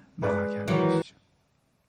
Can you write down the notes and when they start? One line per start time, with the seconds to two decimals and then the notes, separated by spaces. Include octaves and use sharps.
0.22 G#3 B4 D5
0.68 D#3 E3 F#3